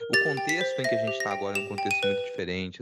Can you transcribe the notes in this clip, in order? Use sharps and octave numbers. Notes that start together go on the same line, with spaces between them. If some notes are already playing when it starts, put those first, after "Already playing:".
Already playing: A#4
G4 A6
G5
B6
C5
E5 A#6
G4
A#6
G5
G4 E7
G5
D#7
B4